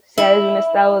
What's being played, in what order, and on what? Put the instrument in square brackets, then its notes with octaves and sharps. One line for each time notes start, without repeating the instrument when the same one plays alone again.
[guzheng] E4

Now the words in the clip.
sea desde un estado